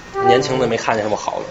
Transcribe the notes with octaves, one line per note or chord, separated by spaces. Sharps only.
G4
D3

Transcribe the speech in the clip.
年轻的没看见什么好的。